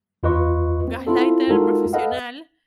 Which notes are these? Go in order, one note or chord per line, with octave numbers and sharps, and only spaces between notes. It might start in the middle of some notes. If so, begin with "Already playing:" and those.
E2 F4 B4 D#5 C#6
C4
C4 E4 F4 A4
G#3 D#4 F4 F#4 A4 A#4
A4 B4 D#5 F5 F#5